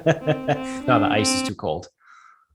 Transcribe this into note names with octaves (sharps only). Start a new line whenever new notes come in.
C4
C4
D4
C4